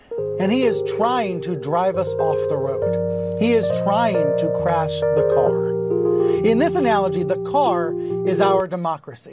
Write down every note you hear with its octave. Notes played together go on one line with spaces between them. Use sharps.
A#4
G#2 D#3 G#4 C5
G4 A#4
A#2 F3
G2 D#3 C5
A#4
G#4 C5
G2 F3 A#4 D5
D5
A#2 F3 C5 D#5
A#4 D5
F2 D#3
A#4 D5
G#4 C5
G#4 C5
A#2 F3 G4 A#4
F4 G#4
F4 G#4
G4
F2 D3 F3
G4
A#2 F3
F4
A#2 F3 G4
F4 G#4
G4 A#4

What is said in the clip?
and he is trying to drive us off the road. He is trying to crash the car. In this analogy, the car is our democracy.